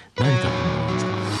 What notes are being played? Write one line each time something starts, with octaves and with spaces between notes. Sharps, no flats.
B4
F#3 C#5
A#2
A#2
F#3
G#2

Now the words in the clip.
何食べるのが多いんですか？